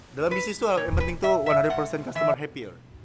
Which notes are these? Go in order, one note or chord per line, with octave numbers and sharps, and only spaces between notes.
B4
A#2 C#5
B4
E5
E5
G#2 F#5
E3 E5